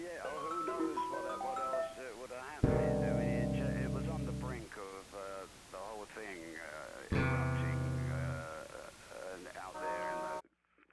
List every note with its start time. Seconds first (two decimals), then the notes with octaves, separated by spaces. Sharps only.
0.25 C5
0.37 C#6
0.51 E6
0.68 F#4
0.80 E4
0.97 B5
1.13 C#5
1.29 D#6
1.41 G5
1.56 E6
1.73 E5
2.64 C2 B2 D3 D#3
7.12 E2 C3
9.74 F#3 D#4